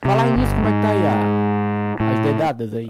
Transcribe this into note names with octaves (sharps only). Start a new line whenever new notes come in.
C3
G1
G#2
A2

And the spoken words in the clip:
Falar nisso, como é que tá aí a, as dedadas aí.